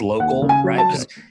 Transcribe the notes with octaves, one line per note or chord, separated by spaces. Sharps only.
D#2 F#5
C#3
G#5
F#3
A5